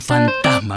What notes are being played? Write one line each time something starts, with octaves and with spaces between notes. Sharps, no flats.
D4
C5
C4 D5